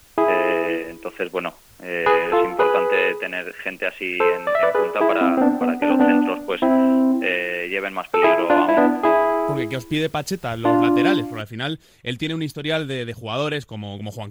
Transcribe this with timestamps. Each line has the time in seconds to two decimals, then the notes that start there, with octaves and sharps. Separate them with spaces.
0.18 E4 G#4
2.06 G#4 B4
2.32 F4 A4
2.59 G#4 B4
4.20 A4 C5
4.47 D5
4.55 E5
4.63 B4 D5
4.75 G#4 B4
5.01 E4 G#4
5.21 C4 E4
5.37 C4
5.41 B3 D4
5.61 B3
5.82 D4
5.90 C4
6.00 B3 D4
6.62 C4 E4
8.14 A4
8.23 E4 G#4
8.50 D4 F4
8.69 E4
8.77 B3 D4
9.03 E4 G#4
10.65 D4 F4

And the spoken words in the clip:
Eh, entonces, bueno, es importante tener gente así en, en punta para, para que los centros pues eh, lleven más peligro aún. Porque ¿qué os pide Pacheta? Los laterales, porque al final él tiene un historial de, de jugadores como, como Juan